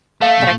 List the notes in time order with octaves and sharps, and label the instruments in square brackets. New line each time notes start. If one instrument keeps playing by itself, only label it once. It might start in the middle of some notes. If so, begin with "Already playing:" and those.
[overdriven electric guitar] A3 [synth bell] F5